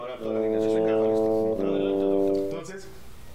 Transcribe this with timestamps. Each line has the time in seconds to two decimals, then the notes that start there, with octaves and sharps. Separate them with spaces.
0.20 A2
1.56 G2